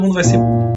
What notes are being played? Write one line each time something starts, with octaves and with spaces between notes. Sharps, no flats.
A#2